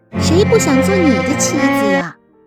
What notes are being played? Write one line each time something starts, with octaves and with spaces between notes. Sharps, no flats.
F#2 C#3 F3 A3
C4
F#2 F3
A#2 F3
C#4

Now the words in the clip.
谁不想做你的妻子呀？